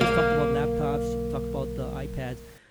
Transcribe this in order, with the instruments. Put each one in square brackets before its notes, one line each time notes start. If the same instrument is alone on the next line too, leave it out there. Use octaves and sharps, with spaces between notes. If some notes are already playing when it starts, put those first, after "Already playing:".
[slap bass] B1 D3 [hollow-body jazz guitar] A#3